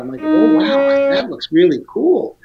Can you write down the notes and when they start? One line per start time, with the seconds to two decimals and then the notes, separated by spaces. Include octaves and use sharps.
0.21 D#4
0.68 C#4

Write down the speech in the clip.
I'm like, oh wow, that looks really cool.